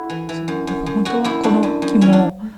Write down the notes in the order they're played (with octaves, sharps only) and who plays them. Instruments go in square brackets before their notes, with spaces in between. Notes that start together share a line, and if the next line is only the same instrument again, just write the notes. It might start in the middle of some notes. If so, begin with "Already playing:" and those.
Already playing: [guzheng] E4 F#4 A4
E3
E3
F#2
F#2
F#2
F#2 F#4
F#2 E4
F#2 D4
F#2
F#2
E3 C#4
D4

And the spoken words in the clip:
そう。だから本当はこの木も